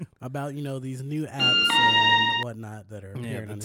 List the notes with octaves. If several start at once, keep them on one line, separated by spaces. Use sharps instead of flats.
F6
A#5